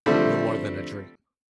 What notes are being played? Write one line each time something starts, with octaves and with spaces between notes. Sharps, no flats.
D3 F3 G3 A3 C4